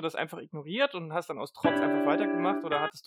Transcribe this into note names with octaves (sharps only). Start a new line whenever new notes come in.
D4 E4 G4 C#5 B5
G#4